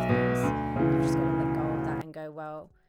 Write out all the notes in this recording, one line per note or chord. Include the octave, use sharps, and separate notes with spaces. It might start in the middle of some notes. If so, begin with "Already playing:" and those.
Already playing: B1 E5
B2
D2
C#3 E3